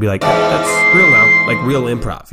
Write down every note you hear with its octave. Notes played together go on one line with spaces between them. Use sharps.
E2 G#2 D5
C6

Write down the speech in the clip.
be like, "Yep, that's real now," like real improv.